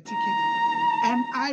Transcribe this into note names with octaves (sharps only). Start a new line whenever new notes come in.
A#5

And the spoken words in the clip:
ticket. And I